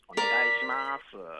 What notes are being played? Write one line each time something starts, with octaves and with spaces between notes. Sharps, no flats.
A#4 D5 B6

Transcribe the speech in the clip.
お願いしま